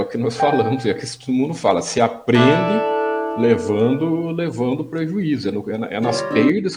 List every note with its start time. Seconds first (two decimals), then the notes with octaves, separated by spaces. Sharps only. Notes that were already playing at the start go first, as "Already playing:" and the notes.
0.40 G5
2.34 D4 E4 A4
6.02 G3 F4 C#5
6.18 A#6
6.31 C4 D4 D#4 G4 E5